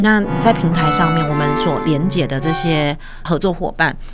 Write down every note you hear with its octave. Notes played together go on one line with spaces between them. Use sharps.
C3 D#3 F3 F#3 B3 C#4
D2 D4 B4 F#5 E6
B3 D4 F4 G4 A4
C#3
F#4 G5 C#6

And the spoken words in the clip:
那在平台上面，我们所连接的这些合作伙伴，